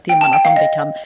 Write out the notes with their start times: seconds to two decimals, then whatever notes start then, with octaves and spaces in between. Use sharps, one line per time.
0.09 G5
0.21 A5
0.33 G5
0.45 F5
0.56 D#5